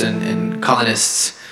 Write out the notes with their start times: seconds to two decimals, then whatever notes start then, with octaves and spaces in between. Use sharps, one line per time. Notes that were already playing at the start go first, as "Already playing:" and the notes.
Already playing: F3
0.11 A3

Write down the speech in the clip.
and, and colonists